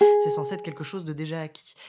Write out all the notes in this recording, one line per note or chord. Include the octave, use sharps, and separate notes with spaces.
G#4